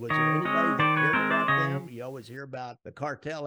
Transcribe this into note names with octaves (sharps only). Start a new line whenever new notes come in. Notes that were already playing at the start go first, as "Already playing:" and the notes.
D#3 C#5 D#5
G#3 C4 C#5 D#5
D#3 C5 D5
B4 C#5
G#3 C4 A#4 C5
C5 D5
C#3 C#5 D#5